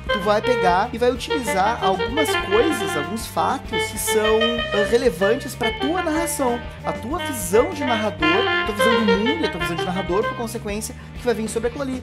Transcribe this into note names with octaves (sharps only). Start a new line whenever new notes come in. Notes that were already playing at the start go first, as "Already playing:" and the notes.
C5
A#4
A#4
D4
D#4
G4
A#4
A4
G4
F4
F4
G4
F4
G4
F4
G4
A4
A4
D#5
D#5
D#5
D#5
D5
D5
A4
G4
F4
D4
D4
D#4
D4
D#4
D4
D4
D#4
F4
G4
F4
C5
A#4
A#4
A4
D#4
F4
G4
D#4
C5
C5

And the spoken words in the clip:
Tu vai pegar e vai utilizar algumas coisas, alguns fatos que são uh, relevantes para tua narração, a tua visão de narrador, tua visão do mundo e a tua visão de narrador, por consequência, que vai vir sobre aquilo ali.